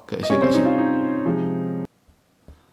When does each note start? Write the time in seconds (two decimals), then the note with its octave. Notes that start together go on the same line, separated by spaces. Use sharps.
0.23 D#5
0.30 C3 G3 C#4 C#5
0.42 C4 C5
0.54 D#4
0.65 F4
0.78 D#4
1.26 C3 F3 G#3